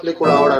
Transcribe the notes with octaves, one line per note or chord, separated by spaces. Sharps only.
A#2 F3 G#3 B3 D4 E5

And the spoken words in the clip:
película ahora